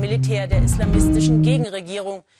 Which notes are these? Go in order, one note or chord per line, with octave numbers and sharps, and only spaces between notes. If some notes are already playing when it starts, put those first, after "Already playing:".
Already playing: C3
A#2
F3
F3
D#3